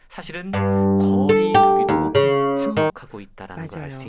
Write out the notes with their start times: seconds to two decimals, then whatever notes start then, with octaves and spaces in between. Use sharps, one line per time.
0.53 G2
1.29 A4
1.54 G4
1.89 D#2
2.15 C#3
2.77 D#3